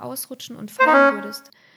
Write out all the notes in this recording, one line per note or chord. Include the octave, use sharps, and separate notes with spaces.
C5
D#4
C#4